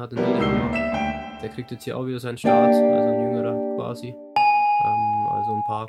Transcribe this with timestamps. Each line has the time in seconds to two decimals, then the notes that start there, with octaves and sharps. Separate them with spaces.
0.16 B2 F3 G3 A#3 B3 E4
0.38 C#2 G3 D#4 E6 C7 G7
0.56 D#2
0.73 E5 B6 E7
0.92 D2 G5
2.44 A#3 D4 G4 D5 F5 G5
4.36 G#5